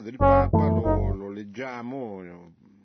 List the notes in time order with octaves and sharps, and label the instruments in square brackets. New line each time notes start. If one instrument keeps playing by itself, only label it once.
[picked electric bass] F#1 [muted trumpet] C#4
[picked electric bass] F#2 E3 A3
[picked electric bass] F#1 [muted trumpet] D#4